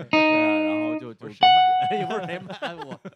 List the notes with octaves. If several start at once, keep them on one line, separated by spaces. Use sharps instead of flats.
D#4
F#5